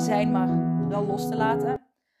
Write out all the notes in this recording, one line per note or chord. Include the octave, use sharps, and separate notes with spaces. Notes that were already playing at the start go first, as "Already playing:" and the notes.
Already playing: E3 B3
B3
E3
C#3
B3
C#3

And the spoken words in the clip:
zijn, maar wel los te laten.